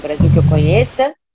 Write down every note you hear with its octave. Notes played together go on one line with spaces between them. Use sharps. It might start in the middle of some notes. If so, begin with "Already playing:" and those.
F#1 F#2 C#3 F#3 A#3
E3 G#3
E3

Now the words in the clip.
Brasil que eu conheça.